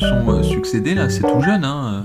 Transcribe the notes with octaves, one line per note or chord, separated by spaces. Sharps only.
G#1 G3 D5 D#5 F#6
C2 D#3 F#3 A4
F#4
G2 F#3 G4 A6
D4 A#4 B4 C#5 F#5
G5 A6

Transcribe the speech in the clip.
sont euh, succédées, là, c'est tout jeune. Hein,